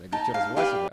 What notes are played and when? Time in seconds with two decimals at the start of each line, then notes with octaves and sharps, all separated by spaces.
0.12 D#4 A5
0.34 F5
0.57 G4 B4 D5 F5